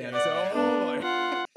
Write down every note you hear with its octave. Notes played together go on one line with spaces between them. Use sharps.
D5 F#5
B3 D4
F4 F#5